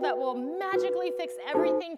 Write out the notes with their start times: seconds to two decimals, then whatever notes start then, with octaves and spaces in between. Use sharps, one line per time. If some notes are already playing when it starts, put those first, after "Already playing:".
Already playing: F#4 B4 G5
0.73 F#4 B4
1.54 D#4 F#4 A4 C5 A5